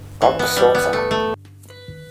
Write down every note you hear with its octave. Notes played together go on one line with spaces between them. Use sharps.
E3
B3
G3
B3
A3
A3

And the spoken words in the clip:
kaks osa.